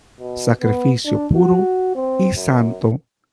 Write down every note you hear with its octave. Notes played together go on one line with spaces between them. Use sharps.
B2
B3
D4
F#4
C4
F#2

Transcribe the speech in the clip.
sacrificio puro y santo,